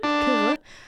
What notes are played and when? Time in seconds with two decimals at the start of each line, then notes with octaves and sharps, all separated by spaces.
0.03 D4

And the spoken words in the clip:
kirre,